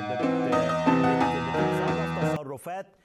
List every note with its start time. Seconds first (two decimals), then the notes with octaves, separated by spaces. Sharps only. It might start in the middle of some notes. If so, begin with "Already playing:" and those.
Already playing: G#2 F#5
0.19 E3 C4
0.52 E2 D#5
0.69 D#5
0.86 C3 E3 C4 A5
1.04 F#5
1.21 E2 G#5
1.54 D#3 F#3
1.88 E2
2.21 D#3